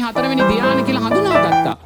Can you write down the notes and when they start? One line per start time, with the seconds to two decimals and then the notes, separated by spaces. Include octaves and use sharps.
0.15 E3 D5
0.39 G3 C5
0.63 A2 C5
0.87 A2
1.11 E3 D5
1.31 E5
1.35 E3 D5
1.52 G5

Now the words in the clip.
හතරවෙනි ධ්‍යාන කියලා හඳුනාගත්තා.